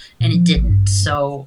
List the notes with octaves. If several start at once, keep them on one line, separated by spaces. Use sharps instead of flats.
A#2
F3
A1
G2